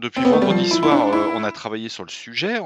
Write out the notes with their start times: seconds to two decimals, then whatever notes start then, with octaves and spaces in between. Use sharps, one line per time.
0.16 C4
0.25 B3
0.33 A3
0.42 G3
0.50 F3
0.71 E4
0.83 E4
0.91 D4
1.13 E4